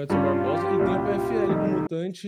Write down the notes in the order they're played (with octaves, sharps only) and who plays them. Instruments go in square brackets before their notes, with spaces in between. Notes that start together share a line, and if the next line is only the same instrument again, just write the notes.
[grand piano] G2 G3 C#4 [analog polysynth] F4
[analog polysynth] F4
G4
[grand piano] C2 A#2 G3 C#4
[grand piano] F1 F2 D#3 G3 [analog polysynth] D#4